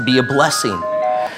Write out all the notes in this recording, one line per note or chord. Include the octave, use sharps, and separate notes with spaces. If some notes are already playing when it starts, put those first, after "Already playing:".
Already playing: F#6
G#6
F6
D#6
C6
D#5
D#5
F#5